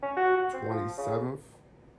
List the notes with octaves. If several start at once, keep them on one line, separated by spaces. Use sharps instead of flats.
C#4
F#4
F#4
C4
F3
C#3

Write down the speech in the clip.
twenty seventh